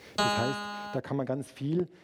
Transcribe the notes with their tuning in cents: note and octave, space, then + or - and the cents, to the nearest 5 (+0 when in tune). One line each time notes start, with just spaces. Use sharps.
G#3 -15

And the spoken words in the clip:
Das heißt, da kann man ganz viel